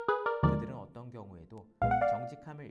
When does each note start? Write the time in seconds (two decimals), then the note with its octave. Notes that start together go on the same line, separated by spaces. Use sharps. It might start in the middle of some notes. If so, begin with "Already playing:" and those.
Already playing: A#4
0.08 G#4 B4
0.26 A#4 D5
0.43 D#2 D3 F3 G#3 A#4 D5
1.82 B1 A#2 G#3 B3 F5
1.91 F#5
2.01 D5 F5